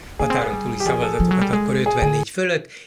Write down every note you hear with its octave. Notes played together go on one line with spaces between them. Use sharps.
A#3 G#4
C4
B3
G3
G4
F3 G#4
A4
F3
F#3
G3
G#3
G#4
D3 G#4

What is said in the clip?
határon túli szavazatokat, akkor 54 fölött.